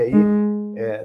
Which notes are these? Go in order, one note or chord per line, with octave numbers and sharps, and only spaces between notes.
G#3